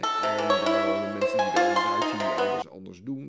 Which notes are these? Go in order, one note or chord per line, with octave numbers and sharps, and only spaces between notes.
A4
C3
E3
C#5
E4
C5
G#5
F4
C6
D#4
C3
B3